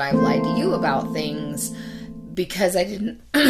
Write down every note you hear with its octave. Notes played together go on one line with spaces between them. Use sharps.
E3 A3 A#3 C4 C5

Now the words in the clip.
i've lied to you about things because i didn't